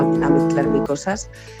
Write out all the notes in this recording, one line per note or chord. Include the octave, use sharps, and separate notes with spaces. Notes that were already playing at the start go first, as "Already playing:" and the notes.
Already playing: E3 A3
E3
A3